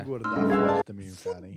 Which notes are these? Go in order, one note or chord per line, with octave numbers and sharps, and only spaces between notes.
G#2 C6 E6 F6
G2 C#3 A3 D#5
G#3 B4 F5 E6 G#6
D5 A5